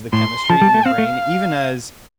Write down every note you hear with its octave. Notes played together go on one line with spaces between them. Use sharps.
A2 C6
F3 A5
G3
A3
C4 F5
A3